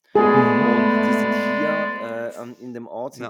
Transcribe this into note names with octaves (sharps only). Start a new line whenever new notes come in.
G#3 A3 B3 G#4 D5